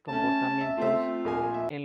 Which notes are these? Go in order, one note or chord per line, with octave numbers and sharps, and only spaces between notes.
A3 C#4 A5
E5
A3 C4 F4 E5
A#1 A#3 G#5
E5